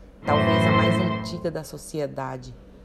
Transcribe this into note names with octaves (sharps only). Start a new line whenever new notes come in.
F#2 A2 E3 C5 C6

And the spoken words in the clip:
talvez a mais antiga da sociedade.